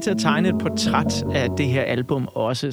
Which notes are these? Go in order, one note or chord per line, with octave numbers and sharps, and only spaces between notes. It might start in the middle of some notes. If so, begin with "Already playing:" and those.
Already playing: E4
A2
G#3
F#2
A3
F#1
F#1
F#2
F#2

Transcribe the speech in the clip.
til at tegne et portræt af det her album også